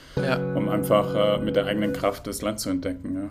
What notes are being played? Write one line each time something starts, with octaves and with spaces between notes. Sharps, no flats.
C#3 F#3 B4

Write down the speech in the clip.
ja. um einfach äh, mit der eigenen Kraft das Land zu entdecken.